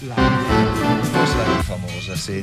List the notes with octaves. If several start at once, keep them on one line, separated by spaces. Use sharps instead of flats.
C3 G3 C4 F#4
A2 F#3 A3 E4
B2 A3 D4
D3 F#3 C4 F#4 A4
F#3 C4 E4 G4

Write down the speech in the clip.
La più famosa. Forse la più famosa, sì.